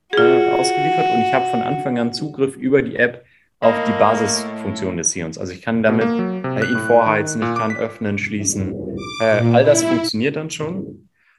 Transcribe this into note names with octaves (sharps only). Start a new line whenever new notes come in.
F4 F#4 G#4
A2 A#3 D#5 B5
B2
A#3
F#3
C3
F#6
A2
D#3
A#2
D6
B6
D6
A#2
E4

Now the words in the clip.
äh, ausgeliefert und ich habe von Anfang an Zugriff über die App auf die Basisfunktion des Sions. Also ich kann damit äh, ihn vorheizen, ich kann öffnen, schließen. Äh, all das funktioniert dann schon.